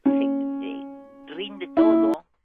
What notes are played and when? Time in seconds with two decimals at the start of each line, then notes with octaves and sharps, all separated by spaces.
0.06 C#4
1.77 E4